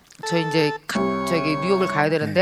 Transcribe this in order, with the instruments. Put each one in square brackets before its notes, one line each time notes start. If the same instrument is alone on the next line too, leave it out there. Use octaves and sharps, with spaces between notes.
[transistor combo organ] A4
[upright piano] C2 C3 [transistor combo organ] C#5